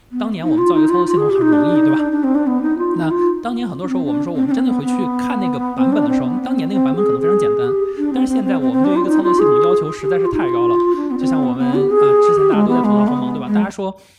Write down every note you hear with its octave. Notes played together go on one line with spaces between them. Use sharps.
B3
D#4
F4
D#4
F4
F4
G#4
G4
D#4
D4
D#4
D4
D4
C4
D4
B3
D#4
F4
D#4
F4
D4
C4
D4
C4
D4
C4
B3
B3
C4
D4
C4
B3
B3
C4
C4
G#4
G#4
G4
D4
C4
C4
C4
C4
C4
D4
F4
D#4
F4
G#4
G4
F4
D#4
F4
D4
B3
C4
B3
B3
G4
G#4
G4
G#3
B3
G#3
B3
G#3